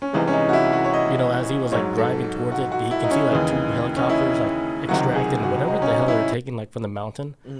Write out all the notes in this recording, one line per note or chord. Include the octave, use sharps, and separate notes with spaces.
C#4
C2 C3 E3 G#3 D#4
C#4
D#4
F#4
E4
F#4
C#5
D#5
G#2 F#3 C#5
A4
F#4
F#4
E4
D#4
C#4
D#2 C#3 E3 D#4
C#4
D#4
E4
C#2 C3 D#3 F#3 F#4
G#4
F#4
D#4
C#4
D#4
E4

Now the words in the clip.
you know, as he was like driving towards it, he can see like two helicopters like extracting whatever the hell they're taking like from the mountain.